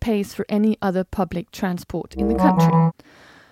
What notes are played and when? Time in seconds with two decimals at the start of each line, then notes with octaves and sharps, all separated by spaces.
2.12 C2
2.38 F#3
2.55 E3
2.71 E3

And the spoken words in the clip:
pays for any other public transport in the country,